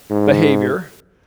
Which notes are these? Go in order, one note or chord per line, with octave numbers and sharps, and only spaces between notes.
G#2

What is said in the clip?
behavior